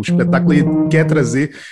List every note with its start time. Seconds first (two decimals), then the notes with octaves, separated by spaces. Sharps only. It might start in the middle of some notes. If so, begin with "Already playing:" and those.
0.08 F3
0.28 F3
0.47 D#3
0.67 D#4
0.86 D#3
1.05 D#3